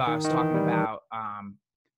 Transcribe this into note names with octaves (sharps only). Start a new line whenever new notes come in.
D#3
D#3
E3
G3